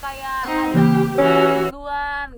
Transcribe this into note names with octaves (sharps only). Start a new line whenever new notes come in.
C4 D#4 F#5
C#3 E3 A#3 G4
E3 C#4 F#4 G4